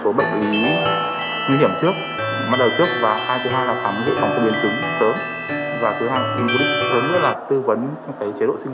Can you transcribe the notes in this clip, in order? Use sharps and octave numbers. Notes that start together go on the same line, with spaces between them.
E3 A3 A6
E3 A3
E7 G7
G3 B3
E3 A3 E6
B6 G7
E3 A6
D7 G7
A2 G6
B6 G7
B2 A6
E7 G7
B2 E6
G6 B6
B2
D3 D6
B6 G7
E3 D6
A6 E7
D3 A6
E7 G7
A2 E6
B2
G6 D7 G7
D3
B2 D6
B2 B6 E7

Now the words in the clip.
số bệnh lý nguy hiểm trước ban đầu trước và hai thứ hai là khám dự phòng các biến chứng sớm và thứ hai mục đích lớn nữa là tư vấn trong cái chế độ sinh